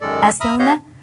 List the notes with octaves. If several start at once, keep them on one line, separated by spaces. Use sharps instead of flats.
F#2 D#3 G#3 A4 D5
E5 A#5 B5 D#6 F6
G4 C#5 D#5 F5 F#5 G6